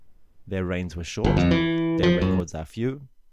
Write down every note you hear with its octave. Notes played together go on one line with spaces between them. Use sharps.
G1
F2
E3
F3
F#2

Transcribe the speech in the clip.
Their reigns were short, their records are few,